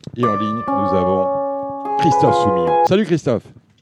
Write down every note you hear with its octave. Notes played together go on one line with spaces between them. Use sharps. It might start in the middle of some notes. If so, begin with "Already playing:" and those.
D5
C#4
G#4
B4
F4
G#5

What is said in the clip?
Et en ligne, nous avons Christophe Soumillon. Salut Christophe.